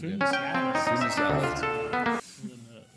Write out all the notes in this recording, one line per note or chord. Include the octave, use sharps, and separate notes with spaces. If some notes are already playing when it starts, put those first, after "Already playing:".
C#4
G5
C4
D#4
D#4
E5
D4
D2
F4
A4
B3
A#3